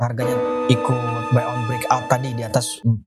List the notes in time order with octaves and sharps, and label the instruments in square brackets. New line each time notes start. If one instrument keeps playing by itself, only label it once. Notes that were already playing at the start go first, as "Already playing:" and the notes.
[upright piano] B3 [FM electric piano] D#4 A#4 D5 [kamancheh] A5 [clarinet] D#6